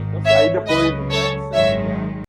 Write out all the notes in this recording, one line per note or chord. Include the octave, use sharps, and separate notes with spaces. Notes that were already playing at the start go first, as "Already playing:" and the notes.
Already playing: G#1 G#2 D#3
C#5 E5
C#2 C#3 F#3 B4 D#5
A4 C#5
G#1 F#2 D#3 G#3 C#5 E5